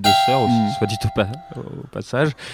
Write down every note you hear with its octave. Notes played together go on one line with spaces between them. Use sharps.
E5 F5 G5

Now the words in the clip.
deux sœurs, aussi, Mm. soit dit au, pa- au passage.